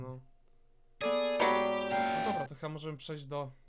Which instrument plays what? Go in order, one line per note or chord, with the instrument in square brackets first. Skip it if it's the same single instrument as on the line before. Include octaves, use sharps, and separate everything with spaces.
[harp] B3 A4 D5 [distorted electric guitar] G#4
[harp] G#2 B3 [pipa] F#3 G3 [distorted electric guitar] G4
[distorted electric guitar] F#2 F5 [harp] A#2 [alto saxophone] G5